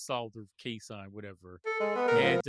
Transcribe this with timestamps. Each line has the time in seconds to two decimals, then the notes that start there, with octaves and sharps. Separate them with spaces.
1.66 A4
1.80 G#3
1.95 B3
2.08 A#4
2.22 F3